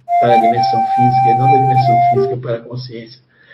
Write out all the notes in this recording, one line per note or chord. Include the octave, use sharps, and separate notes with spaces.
F5
G5
F5
G5
G5
F5
G4